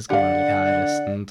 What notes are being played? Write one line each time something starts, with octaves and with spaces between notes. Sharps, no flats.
D3 G4 D5 F5 F#5